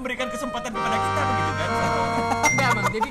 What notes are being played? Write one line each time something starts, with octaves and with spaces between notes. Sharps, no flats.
D#5
G1 G2 D#3 C4 D#4 G4 A#4 G5
A#3 C#6 F6
B2 D#3 F#3 C7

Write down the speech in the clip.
memberikan kesempatan kepada kita begitu kan soalnya kan? Enggak bang, jadi